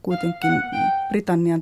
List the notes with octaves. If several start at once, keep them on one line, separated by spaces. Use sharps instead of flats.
F5
F#5
G5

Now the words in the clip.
kuitenkin Britannian